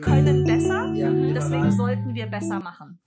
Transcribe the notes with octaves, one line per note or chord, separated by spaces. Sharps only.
F#2 D3 A3 F#4
F#4
E4
F#4
A2 G3
E4